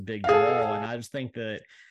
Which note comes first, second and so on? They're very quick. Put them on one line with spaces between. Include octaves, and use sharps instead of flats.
F5 G#4 A4